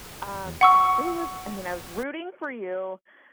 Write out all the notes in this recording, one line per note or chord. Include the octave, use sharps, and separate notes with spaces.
F#5 C#6 E6